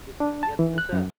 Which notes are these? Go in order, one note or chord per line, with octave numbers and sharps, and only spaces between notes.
D4
A5
E3
F#6
F#2